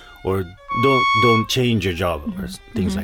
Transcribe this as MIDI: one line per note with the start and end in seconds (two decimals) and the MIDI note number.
0.71 1.42 85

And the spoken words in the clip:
or don't don't change your job or s- things mm-hmm.